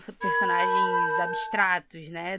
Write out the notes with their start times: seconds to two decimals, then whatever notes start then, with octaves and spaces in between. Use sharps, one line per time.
0.21 A#4 B5 G#6
0.58 A5 G6